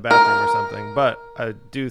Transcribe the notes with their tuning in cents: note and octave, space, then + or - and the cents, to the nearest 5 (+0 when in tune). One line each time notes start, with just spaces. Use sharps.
A#4 +5